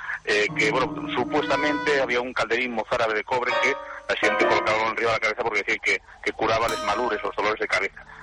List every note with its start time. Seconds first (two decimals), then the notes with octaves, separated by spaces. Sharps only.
0.48 A#1 D#3 D4 D#4 C#6
1.41 B4
3.49 C#5 D5 G5 A#5 C#6 D#6
4.23 E4 C5 D#5 F#5
4.41 E4 F4 D5 D#5
6.68 D#4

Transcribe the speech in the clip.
eh, que bueno, supuestamente había un calderín mozárabe de cobre que la gente colocaba arriba de la cabeza porque decía que, que curaba les malures, los dolores de cabeza.